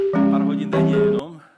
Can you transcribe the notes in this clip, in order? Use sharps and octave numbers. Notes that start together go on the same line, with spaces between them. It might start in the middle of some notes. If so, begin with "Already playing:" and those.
Already playing: G4
F3 G#3 C#4
E3 G3 C4 G4
G#4